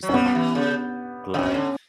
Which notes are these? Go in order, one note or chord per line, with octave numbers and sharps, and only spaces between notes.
F#3
C#4
G3 B3
E3
C#3
C#3
B2 C#4
D3